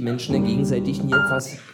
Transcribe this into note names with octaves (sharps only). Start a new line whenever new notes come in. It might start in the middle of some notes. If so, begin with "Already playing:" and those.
D#2 D#3 G3
F6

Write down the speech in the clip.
Menschen denn gegenseitig nie etwas,